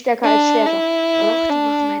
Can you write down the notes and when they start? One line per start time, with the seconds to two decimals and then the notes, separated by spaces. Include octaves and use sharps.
0.24 D4
0.66 E4
1.50 D4